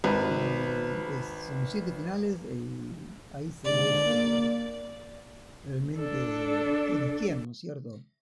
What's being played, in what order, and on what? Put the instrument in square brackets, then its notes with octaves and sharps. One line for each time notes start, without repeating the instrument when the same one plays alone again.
[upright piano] G#1 B4
[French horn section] D#2 G#2 D3 [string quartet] D5
[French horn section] A#3
[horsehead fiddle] D4 A4